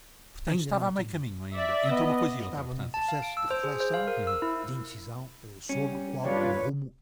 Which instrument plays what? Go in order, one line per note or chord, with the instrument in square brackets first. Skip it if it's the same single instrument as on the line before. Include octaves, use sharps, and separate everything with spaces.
[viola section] D5 E5
[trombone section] B3 [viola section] D#5
[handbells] A5
F5
D7
E6
C5
G#4
C5
F5
A#4
E6
E4
[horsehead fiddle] G3 [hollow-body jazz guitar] C#4
[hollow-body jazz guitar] E2 G2 [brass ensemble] D4 F4 [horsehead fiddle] B4 C#5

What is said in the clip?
Portanto, estava a meio tinha, caminho ainda, entre uma coisa e outra. Estava portanto. num processo de reflexão, uhum. de indecisão uh, sobre qual o rumo